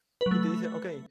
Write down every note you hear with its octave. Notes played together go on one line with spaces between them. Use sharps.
B4
F#3
A3